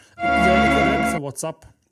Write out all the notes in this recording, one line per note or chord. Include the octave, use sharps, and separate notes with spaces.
D2 C#4 E4 B4 C#5 F5